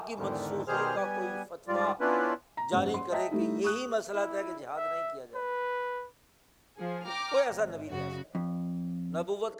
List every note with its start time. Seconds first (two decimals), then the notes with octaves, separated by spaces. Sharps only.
0.17 E2 G#2 D3 D#3
0.68 B2 D#3 G3 G#4 C5 F6
0.96 G3 B3 G#5
1.68 G#2 G3 F4 D5
2.00 B3 C#4 D4 E4 F4 B4
2.57 A#5
2.72 F#1 G#2
2.94 C6
3.12 D#5 E5 G5 A5 A#5 B6
3.31 G3 A3 D#4 E4
3.64 C#6 D#6 F#6
4.14 E4
4.76 E5
5.35 B4
6.78 F3 G#4
7.09 G5 A#5 D6 F6
7.51 G#1
7.91 F#2 C#3 F#4
8.35 F2